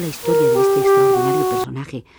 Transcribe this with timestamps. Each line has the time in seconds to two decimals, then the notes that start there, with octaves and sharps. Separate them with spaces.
0.24 A#4
0.55 G4
0.84 G4
1.14 F#4